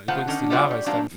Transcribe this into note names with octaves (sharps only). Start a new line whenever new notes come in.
D#3 A3 B3 F4 C5 F#5
D3 D#3 C#4 D4
G3 A3 B3 F4 F#4 D5
G3
F#3 A3 C4 D4 F4